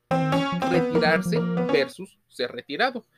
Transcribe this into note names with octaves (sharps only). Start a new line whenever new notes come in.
E3 C4
D#3
E3 C#4
F3
C4
E3 B3
F3 A#3
F3
F#3
F3
E3
F3 A#3
B3
C#4